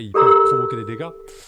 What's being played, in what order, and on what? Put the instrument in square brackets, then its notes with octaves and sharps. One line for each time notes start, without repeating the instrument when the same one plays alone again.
[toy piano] G4 A4 A#4 A#5 E6